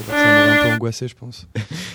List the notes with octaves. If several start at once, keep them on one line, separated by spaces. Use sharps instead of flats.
D4